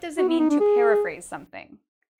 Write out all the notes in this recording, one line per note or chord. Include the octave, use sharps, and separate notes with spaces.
F#4
E4
D#4
D4
G#4